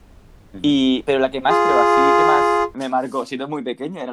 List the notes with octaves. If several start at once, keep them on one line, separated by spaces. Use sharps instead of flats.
F4 G#4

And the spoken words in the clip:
Y, pero la que más creo, así que más me marcó, siendo muy pequeño, era